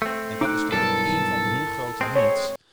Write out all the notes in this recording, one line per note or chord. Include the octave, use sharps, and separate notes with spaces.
A3 C4
D#4 D6 F#6
B1 G2 E4 A4 A#4
G#3 C4
C#5